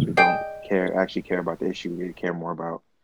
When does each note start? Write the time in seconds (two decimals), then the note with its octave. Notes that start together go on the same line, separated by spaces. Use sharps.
0.17 G#4 D5 D#5 G5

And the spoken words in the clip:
don't care actually care about the issue they care more about